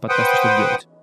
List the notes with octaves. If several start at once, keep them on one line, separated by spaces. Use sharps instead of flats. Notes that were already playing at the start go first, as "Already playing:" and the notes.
B4 C5 F#5 G5 D#6